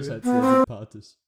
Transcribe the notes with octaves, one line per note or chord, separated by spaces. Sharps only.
B3
C4